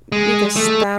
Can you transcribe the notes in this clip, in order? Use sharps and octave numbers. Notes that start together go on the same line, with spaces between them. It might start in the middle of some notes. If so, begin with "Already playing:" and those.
G#3
A3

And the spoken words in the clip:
miten tämä